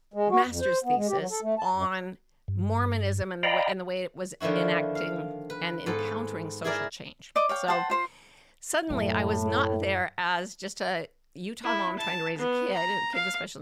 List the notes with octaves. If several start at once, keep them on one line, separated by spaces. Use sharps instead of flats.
G#3
F#4
F2
C5
B3
G#3
G4
F#3
A4
A3
A5
F#2
G2
D5 D#5 F5 G5 A#5 B5
D3 D#3 F3 E4 F#4
F5
B4
G#2 B3 A4
E4 G#4 A#4 D5 E5
D5 D#5 D6 D#6
C#5 F5 G5
C5 F#5 G5 A5
F4 C5 C6
F#2 A2
E4
A5
B3
A#5
F5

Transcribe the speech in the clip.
master's thesis on Mormonism and the way and the way it was enacting and encountering social change. So suddenly I was not there as just a Utah mom trying to raise a kid, a kid with special